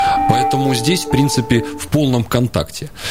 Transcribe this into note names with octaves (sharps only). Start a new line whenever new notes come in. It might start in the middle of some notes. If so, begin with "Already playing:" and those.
Already playing: G5
D4
A4
D4
A4
D4 A5
A4
D4